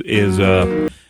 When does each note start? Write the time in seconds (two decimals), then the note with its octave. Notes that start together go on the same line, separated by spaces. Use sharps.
0.15 F#3
0.43 A#3
0.71 D#3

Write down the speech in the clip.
Is uh,